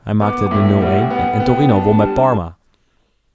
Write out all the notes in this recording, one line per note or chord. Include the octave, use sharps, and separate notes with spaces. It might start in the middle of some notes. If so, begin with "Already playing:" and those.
B3 D6
F#5
A2 E5
G3 F#5
G5
B3 F#5
B3 G5
D4 A5
G3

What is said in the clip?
Hij maakte de 0-1. En, en Torino won bij Parma.